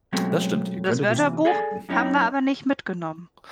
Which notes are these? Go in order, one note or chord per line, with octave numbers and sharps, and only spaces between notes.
B2 F#3 G#3 A3 C4 C#4
C3 E3
G#4 A4 D5 G#5
F#2 F#3 C#4 D#4 E4 G5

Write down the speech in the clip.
Das stimmt. das Wörterbuch das, haben wir aber nicht mitgenommen.